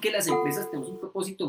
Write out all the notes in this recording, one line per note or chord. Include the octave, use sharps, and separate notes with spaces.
F4 A4 F#5